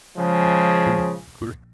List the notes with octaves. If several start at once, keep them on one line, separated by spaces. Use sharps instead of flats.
C#3 F3 G#3